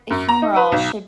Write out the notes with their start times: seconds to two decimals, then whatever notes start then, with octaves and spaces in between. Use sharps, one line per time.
0.10 F#2
0.28 A#5
0.42 D#4
0.56 B4
0.72 B1